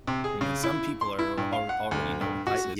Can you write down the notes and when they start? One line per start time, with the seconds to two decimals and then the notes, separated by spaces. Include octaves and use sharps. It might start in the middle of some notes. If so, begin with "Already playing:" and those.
0.07 C3
0.24 G#4
0.41 C#3
0.64 E4
1.01 C6
1.19 E4
1.38 G2
1.53 F5
1.69 F#5
1.91 D2
2.21 G2
2.47 F#4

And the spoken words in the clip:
I mean, some people are, are already know what I, this is.